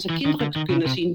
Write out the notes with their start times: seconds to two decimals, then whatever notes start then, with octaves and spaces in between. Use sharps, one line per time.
0.10 E3
0.25 D#3
0.40 D3
0.56 D#3
0.70 C#3
0.86 C3